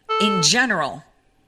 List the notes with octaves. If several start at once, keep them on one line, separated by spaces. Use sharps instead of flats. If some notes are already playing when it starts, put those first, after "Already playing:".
A4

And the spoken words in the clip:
in general